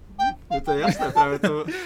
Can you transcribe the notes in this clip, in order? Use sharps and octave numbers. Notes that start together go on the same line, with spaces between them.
G5
F5
G5
F5
G5
A5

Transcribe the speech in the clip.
Mně to je jasné, právě, to,